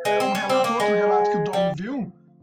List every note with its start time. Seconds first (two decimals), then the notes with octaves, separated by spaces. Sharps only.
0.05 G#3
0.20 C4
0.35 C#4
0.49 C4
0.64 A#3
0.80 G#3
1.53 G3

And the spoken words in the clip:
Um relato, outro relato que o Dom viu